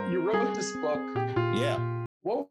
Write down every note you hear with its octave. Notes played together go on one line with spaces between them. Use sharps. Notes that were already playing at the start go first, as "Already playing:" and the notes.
Already playing: A#4 C5
C4
G3 G#4
C4
C4
C4
A#2 G4
A#2 F4
A#2
A#2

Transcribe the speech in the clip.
yeah. you wrote this book. Yeah. What